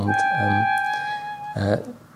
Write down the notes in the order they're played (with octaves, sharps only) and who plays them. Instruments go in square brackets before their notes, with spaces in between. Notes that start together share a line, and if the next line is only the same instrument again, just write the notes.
[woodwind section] G5 [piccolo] G#5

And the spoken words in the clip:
Und ähm, äh,